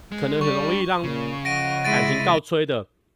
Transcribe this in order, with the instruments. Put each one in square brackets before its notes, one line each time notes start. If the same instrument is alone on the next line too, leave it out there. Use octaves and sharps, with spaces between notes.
[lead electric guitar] G#3
[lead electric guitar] G3 [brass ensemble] D4 G4 [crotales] C#6
[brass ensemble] A#2 [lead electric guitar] C#3
[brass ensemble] F3 D#5 F#5 [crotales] A#6 D7 D#7
[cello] G#3 E4 [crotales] A6 D7 D#7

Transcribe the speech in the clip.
可能很容易让感情告吹的。